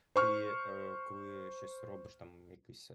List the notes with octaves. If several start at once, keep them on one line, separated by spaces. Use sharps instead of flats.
C5 C#6 F6